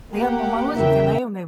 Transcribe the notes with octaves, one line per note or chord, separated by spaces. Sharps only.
A#3 G4 F#5
E2 C#3 E3 A#4 E5 G5